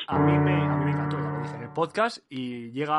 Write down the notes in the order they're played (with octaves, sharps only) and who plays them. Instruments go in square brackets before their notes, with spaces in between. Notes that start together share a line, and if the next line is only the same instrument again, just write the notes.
[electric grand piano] F#2 D3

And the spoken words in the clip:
a mí, me, a mí me encantó, ya lo dije en el podcast, y llega